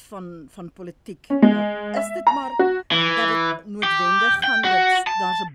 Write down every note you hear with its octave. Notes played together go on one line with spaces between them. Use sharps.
C#4
G#3
E5
A#5
F#4
E3
G4
G5
F#4
A5